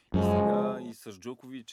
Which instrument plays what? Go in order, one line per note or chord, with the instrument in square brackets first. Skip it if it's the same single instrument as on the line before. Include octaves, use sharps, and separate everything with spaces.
[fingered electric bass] F#2 [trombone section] C#3 F3 G#3 C#4